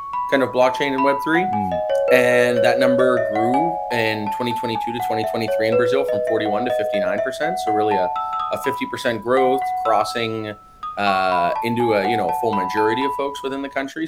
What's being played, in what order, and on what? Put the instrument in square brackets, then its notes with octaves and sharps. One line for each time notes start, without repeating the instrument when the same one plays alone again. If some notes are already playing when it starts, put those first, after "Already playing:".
Already playing: [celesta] C#6
B5
A5
B5
F#5
G#5
D#5
C#5
B4
B4
C#5
C#5
D#5
E5
F#5
G#5
A5
A5
A5
G#5
F#5
E5
C#5
B4
D#5
E5
F#5
D#5
D#5
E5
F#5
F#5
A5
E6
E6
D#6
B5
F#5
F#5
E6
D#6
C#6
B5
A5
G#5
F#5
A5
B5
A5
B5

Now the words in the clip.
kind of blockchain and Web3. Mm. And that number grew in 2022 to 2023 in Brazil from 41 to 59%. So really a, a 50% growth crossing uh, into a, you know, a full majority of folks within the country.